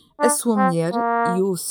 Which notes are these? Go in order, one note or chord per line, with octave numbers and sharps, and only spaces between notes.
D4
C4
A#3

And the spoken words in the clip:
a sua mulher e o,